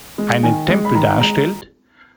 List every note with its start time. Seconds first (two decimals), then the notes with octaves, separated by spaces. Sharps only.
0.18 G#3
0.43 D#3 G#5
0.70 G#3
0.85 B5
0.95 D#3 A#5
1.21 G#3 A#5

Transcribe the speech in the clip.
einen Tempel darstellt